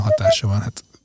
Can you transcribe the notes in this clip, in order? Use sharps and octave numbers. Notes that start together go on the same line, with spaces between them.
D#5
E5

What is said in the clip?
hatása van. Hát